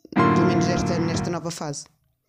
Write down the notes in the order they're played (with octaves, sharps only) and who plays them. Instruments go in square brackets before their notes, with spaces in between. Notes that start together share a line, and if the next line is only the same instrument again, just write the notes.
[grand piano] F#2 A2 D3 A#3 F4 C6